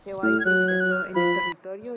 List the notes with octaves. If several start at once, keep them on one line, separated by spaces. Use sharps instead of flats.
A2 F6
G#6
F#3 F#6
G#6
F#6
F6
F3 B5